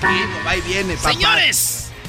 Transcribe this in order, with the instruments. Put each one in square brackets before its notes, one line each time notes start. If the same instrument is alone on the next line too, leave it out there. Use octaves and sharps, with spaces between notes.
[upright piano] B5 C#6 D6 F#6 A6 A#6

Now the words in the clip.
Equipo, va y viene, papá. Señores,